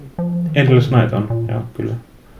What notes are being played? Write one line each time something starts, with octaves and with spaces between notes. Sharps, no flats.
F3
D#3
D3
A#2
A#2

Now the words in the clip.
Endless Night on, joo, kyllä.